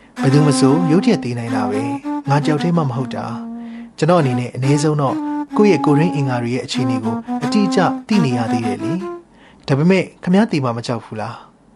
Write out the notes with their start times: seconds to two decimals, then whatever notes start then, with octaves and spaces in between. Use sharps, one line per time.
0.18 B3
0.28 C4
1.48 C4
1.60 B3
1.73 C4
1.80 C#4
2.03 D4
2.25 C#4
2.41 C4
2.58 B3
2.74 B3
2.90 A#3
4.21 B3
4.64 D4
5.08 D#4
5.19 D4
5.51 C#4
6.74 B3
6.82 C4
7.04 A#3
7.26 B3
7.41 B3
7.48 C4
8.12 A#3
8.30 B3
8.46 B3
8.62 B3
8.79 E4
9.00 F4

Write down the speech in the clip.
ဘယ်သူမဆိုရုပ်တရက်တည်နိုင်တာပဲငါကြောက်သေးမှမဟုတ်တာကျွန်တော်အနေနဲ့အနည်းဆုံးတော့ကိုယ့်ရဲ့ကိုရင်းအင်္ဂါတွေရဲ့အခြေအနေကိုအတိအကျသိနေရသေးတယ်လေဒါပေမဲ့ခမားတီမှာမကြောက်ဘူးလား